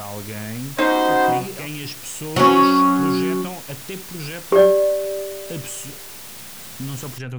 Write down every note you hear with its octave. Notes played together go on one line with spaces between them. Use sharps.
B2 C#4 D#4 C5
B3
F#3 C#4
G4 D5